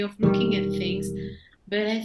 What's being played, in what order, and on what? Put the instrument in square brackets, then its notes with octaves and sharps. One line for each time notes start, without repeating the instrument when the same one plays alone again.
[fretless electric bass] E1 D#3 G3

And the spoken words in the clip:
of looking at things. But I